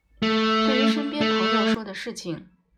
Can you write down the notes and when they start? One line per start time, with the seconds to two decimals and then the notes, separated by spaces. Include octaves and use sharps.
0.23 A3
1.21 A3